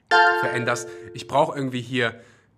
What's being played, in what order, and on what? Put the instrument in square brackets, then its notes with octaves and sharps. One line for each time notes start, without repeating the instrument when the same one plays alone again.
[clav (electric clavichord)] F4 A4 [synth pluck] F6 G6 A6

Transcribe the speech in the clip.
veränderst. Ich brauche irgendwie hier